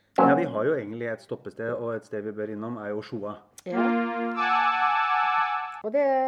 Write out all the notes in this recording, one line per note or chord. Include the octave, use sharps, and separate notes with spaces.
F#3 A#3 C#4 C5
A#3 F4
F#5 G#5 A5 D6 E6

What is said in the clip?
Ja, vi har jo egentlig et stoppested, og et sted vi bør innom, er jo Sjoa. Ja. Og det